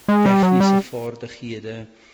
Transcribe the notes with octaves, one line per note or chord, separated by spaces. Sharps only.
G#3
G3
F#3
G3